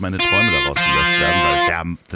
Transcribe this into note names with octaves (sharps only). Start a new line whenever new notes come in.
F4
F4 C5